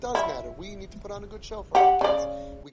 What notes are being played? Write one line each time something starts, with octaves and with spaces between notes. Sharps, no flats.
E4
G4 F#5
C#3 D5